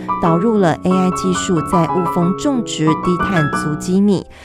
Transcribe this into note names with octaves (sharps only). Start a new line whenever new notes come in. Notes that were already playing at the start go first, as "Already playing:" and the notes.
Already playing: B1
B5 D6
G#3 C#6 E6
F#2
C#3 C#6 E6
C#6 E6
F#2
D6 F#6
D2 C#6 E6
B5 D6
C#3 G#5 B5
E6
B5 D6
C#3 C#6 E6
E3
B1 B5 D6
C#6 E6
B1 D6 F#6
E6 G#6
B1 D6 F#6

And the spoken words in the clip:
导入了 AI 技术，在雾峰种植低碳足基米，